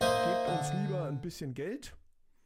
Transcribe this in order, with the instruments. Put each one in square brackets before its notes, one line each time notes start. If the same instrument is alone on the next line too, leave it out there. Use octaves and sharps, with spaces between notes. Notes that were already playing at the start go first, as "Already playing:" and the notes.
[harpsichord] A#3 D#4 C5 D#5 E5
D3